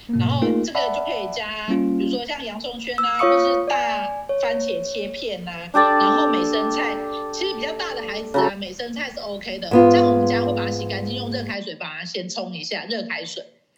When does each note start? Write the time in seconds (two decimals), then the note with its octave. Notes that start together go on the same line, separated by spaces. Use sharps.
0.13 G#2 B2 A#3
0.42 A3 A#3 D#4 F4 G#4 A#4
0.75 D5 E5 F#5 A5 B5
1.68 G3 A#3 C#4 F4
2.98 E6
3.19 F4 C#5 F5 C#6 D#6 C#7
3.68 D5 G#5
4.29 C#5
5.74 D4 G4 A4 D5
8.34 C#3 F#3 A4
9.71 G#2 B3 F4